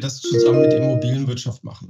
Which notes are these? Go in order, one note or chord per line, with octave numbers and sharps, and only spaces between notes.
F4
A#4
D#4
D#5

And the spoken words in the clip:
das zusammen mit der Immobilienwirtschaft machen.